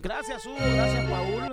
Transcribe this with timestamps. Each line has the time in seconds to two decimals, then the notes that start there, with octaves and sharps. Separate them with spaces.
0.14 A4
0.57 C2 C4 D#5 F6 C#7
1.05 F#4 A4 F5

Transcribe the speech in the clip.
Gracias Hugo, gracias Paul,